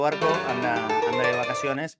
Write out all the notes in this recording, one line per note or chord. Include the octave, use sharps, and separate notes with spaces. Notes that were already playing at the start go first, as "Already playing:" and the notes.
G3
F#2 F#3 A3
G3
F#3
G3
D#4
G4
A4
A#4
C5
D5
D#5
D5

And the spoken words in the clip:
Barco anda, anda de vacaciones,